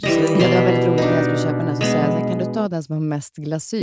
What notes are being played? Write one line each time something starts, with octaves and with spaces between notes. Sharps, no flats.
E3 G3 D#5
B2 C6
D4 D#4
G#3 B3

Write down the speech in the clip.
Så den Ja, det var väldigt roligt när jag skulle köpa den där, så sa jag så här, kan du ta den som har mest glasyr?